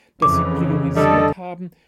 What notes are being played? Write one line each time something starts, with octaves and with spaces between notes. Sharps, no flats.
F2 C#3 E3 D6
D3 G3 A4 D#5